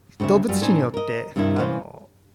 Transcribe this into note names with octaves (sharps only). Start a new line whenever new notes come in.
D2 C#3 C4 C#4 E5
F#2 G3 F4
A2 C4 D4 D#4 C5 G#5
A#4 D#5
G2 C3 D#3 D#4 E4
C3 E3 C#4 C5 F5